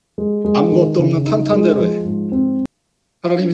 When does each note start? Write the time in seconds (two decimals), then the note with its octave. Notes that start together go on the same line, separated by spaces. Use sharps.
0.18 G#3
0.45 G#3
0.72 D#3
0.99 C#3
1.25 D#4
1.52 G#3
1.79 F3
2.05 G#2
2.32 C4